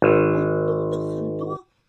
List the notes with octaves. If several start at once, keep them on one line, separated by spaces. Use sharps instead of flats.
G#1